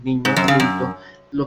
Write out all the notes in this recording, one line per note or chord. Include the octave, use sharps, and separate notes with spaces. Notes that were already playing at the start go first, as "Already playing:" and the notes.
G#2
F#2
C#3
F#2